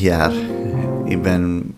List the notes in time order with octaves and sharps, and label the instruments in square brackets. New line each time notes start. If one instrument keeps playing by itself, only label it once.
[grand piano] A2 [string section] A#3
[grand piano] G3 C4 F4
[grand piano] A2 [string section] C3
[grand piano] G3 C4 F4